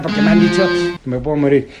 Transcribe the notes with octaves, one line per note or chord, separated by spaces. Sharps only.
G#3
F3